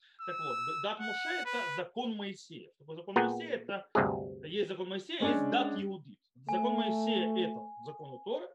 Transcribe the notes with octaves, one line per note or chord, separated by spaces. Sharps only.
E6
F#5
B4
A#2 B3 G#4 F#5 G5 A#5
D2 G2 C3 G#3 G#4
G#3 C#4 D4
A3 G#5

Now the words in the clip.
Так вот, дат Муше это закон Моисея. Что закон Моисея? Это есть закон Моисея, есть дат Иудит. Закон Моисея– это законы Торы,